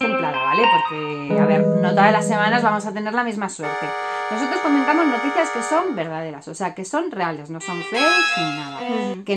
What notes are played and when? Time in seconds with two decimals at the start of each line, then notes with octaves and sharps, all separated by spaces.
0.01 C4
0.34 C5
0.64 A#5
0.85 D#6
1.29 E3 G3 G#3 G#4 B4 D#5
3.63 G#4 A#4 D5 F#5
7.61 G4
7.95 G#5 E6
8.30 F5
8.78 B3